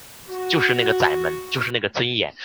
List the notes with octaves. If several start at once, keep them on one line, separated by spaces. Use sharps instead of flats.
F#4